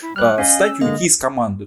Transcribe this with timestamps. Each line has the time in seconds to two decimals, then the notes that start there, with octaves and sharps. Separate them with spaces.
0.02 E4
0.16 G3 F6 F#6
0.38 C#4 D#5 F5 G#5
0.62 E6
0.81 D3 G#3 A#3 D#5